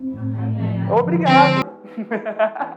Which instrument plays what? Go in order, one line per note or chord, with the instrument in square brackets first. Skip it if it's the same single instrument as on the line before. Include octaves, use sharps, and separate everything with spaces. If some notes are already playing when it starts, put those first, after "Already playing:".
Already playing: [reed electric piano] C4
A2
A2
F3
D3
F3
[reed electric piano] D3 [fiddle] C4